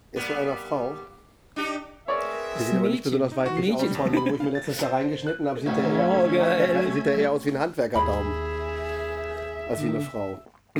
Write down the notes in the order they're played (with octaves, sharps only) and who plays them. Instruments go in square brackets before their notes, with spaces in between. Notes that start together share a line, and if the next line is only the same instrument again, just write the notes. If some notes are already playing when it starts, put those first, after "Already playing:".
[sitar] G3 A#3 B3
D4 D#4 G4
[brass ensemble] C4 G#4 E5 [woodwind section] A#4 B4 [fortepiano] C#5 D5
[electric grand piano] D#4
F#4
C7
G3
D#2
B5
F5
A6
C5
F#6
[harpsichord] A1 D2 [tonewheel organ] A3 E5 G#6 [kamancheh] C#4
[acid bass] D#2 [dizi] G#4 [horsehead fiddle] E5 [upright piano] B5